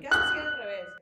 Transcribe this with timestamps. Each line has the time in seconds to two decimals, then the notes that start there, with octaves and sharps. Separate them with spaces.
0.11 F#6